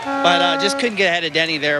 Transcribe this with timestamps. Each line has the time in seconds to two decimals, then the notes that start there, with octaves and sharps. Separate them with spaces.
0.05 C#4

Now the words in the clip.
but uh, just couldn't get ahead of Denny there.